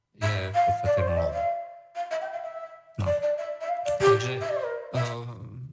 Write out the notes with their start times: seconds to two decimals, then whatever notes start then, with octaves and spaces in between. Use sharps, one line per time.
0.22 E5
0.54 F5
0.85 D5
0.98 C5
1.08 D5
1.17 E5
1.33 F5
1.95 F5
2.11 E5
2.21 G5
2.33 F5
2.43 E5
3.06 D5
3.22 D5
3.38 E5
3.61 E5
3.69 F5
3.85 D5
4.01 G4
4.41 E5
4.49 D5
4.56 C5
4.63 A#4
4.95 E5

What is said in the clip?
je v podstate nulový. No. Takže uh,